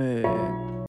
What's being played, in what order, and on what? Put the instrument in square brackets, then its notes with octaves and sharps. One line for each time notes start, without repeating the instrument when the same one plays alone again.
[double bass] B1 [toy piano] F4 [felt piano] C#5 E5